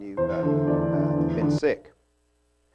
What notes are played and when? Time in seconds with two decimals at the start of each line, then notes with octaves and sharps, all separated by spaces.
0.17 E2 C5
0.43 D3 A3
0.67 E2 D5
0.92 D3 A3
1.17 E2
1.41 D3